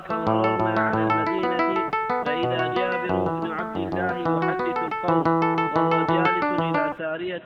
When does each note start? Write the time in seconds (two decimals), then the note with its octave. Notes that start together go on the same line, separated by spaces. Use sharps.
0.10 A3
0.27 A2
0.44 A4
0.60 A2
0.77 A3
0.93 A2
1.10 A4
1.27 E4
1.43 B3
1.59 E4
1.76 A4
1.93 A4
2.10 B3
2.26 B3
2.43 B2
2.59 F#4
2.76 B3
2.92 B4
3.09 F#2
3.26 E3
3.42 A3
3.59 A3
3.75 F#2
3.92 F#2
4.09 B3
4.25 E3
4.42 F#4
4.59 B3
4.76 A4
4.91 A4
5.08 E3
5.25 E3
5.42 A4
5.58 A4
5.76 E3
5.91 A4
6.09 E3
6.25 A4
6.42 D4
6.58 E3
6.74 D4